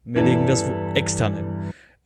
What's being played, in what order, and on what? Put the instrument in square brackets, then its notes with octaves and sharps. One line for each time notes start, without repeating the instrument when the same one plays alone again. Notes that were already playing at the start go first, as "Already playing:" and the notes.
[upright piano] E2 E3 [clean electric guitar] G2 G3 E4 A4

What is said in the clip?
Wir legen das wo extern hin